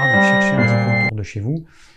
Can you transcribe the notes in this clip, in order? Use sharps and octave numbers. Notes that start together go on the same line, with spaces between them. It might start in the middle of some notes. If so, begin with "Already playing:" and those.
Already playing: C4 A#6
G3
A#2 C7